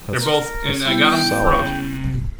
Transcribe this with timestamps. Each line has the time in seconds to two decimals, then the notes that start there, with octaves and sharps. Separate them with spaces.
0.17 A#4
0.85 G3 B3 E4 G5